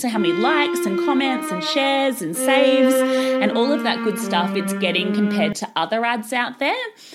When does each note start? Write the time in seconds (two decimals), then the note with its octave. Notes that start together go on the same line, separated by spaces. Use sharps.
0.15 F4
0.89 F4
1.27 D#4
2.38 C4
3.50 A#3
4.24 G3
4.99 G#3